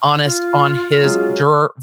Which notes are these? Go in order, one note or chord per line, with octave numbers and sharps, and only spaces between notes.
F4
F#3 G#3 C#4 F4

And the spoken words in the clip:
honest on his juror